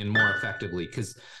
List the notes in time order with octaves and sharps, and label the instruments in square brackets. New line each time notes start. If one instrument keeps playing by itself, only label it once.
[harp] F#6 A6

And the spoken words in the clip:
and more effectively. Because